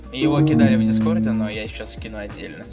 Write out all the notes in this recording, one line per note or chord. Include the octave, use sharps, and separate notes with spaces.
D#3
D3
D#3
A#2
A2